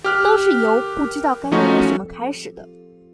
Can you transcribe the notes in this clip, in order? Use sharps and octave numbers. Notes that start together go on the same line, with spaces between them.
G4 F6 F#6
F3 A3 C#4 D#4 F#4